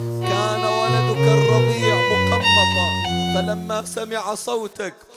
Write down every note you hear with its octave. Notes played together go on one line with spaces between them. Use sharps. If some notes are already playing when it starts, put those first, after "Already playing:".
Already playing: A#2
F#4
F#4
B2
C#3 A#4
B2
A#2 B4
F#2
F#2 A#5
A#5
F2 F#5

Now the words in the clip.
كان ولدك الرضيع مقمطا فلما سمع صوتك